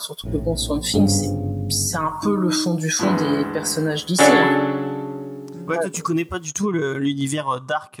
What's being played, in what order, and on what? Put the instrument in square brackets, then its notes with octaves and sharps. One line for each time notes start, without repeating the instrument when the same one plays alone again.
[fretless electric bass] A#1 A2 C3
[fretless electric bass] G1 C#3 F3 [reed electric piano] G2
[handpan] D#4
[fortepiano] D2 G2 E3 G#3 B3
[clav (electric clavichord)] C#3 F#3 C#4 D4 A4